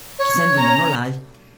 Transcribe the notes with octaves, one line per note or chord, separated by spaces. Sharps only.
C#5
C#4 A#5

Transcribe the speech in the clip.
quizá en donde no la hay.